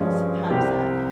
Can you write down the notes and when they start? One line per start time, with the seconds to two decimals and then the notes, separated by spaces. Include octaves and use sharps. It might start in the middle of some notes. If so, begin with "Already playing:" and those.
Already playing: G2 F3 G#3 C#4
0.50 C2 C3 G3 C4 G4